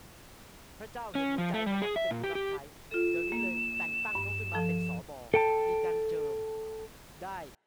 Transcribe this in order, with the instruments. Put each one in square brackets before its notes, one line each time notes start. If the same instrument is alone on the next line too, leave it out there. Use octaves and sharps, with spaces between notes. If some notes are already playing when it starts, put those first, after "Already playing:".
[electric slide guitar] C#4
F3
A3
G3
G#4
E5
A#2
G4
G4
[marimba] F4 A4 [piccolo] E7
[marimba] A#3
G2
F3 A4 A5
[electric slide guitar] A4 G5 A5